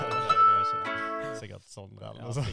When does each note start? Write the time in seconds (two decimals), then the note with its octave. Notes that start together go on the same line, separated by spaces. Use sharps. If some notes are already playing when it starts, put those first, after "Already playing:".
Already playing: D4 A4
0.11 E6
0.29 D4 A4 E6
0.85 A3 C#4 E4